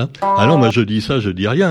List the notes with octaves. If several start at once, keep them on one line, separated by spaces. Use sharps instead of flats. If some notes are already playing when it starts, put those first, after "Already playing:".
G3